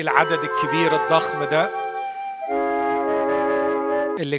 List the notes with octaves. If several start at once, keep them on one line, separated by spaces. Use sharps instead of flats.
F#4 A4 C5 A#5
B5
C6
A#5
A5
G5
E5
C#4 E4 G#4 C#5 F5
D#5
D5
D5
C#5
D5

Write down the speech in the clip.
العدد الكبير الضخم ده اللي